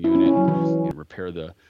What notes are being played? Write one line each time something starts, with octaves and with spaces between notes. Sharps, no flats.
E4
C#4
C#4
F#3
E3